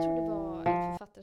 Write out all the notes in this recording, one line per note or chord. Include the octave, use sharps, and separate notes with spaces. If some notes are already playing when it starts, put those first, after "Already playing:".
Already playing: E3
F3